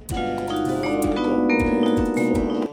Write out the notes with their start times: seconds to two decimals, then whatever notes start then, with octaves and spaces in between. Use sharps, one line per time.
0.12 F#5
0.17 G#3 F4 F5
0.50 D#4 F#4
0.83 G#3 D4 D5
1.16 B3 D#4 F#4 B4
1.50 G#3 A#3 A#4
1.83 D#4 F#4
2.17 G#3
2.50 D#4